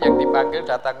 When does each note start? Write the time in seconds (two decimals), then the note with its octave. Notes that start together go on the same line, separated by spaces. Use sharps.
0.02 A#4
0.05 D4
0.08 C4
0.11 F#4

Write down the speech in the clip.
yang dipanggil datang